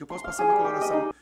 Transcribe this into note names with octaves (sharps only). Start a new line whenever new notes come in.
C6
F5
G#4
G3
G4
D#5
D#4